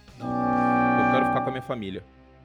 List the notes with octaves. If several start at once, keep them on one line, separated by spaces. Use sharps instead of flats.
B1 B3 C#4 D5 G5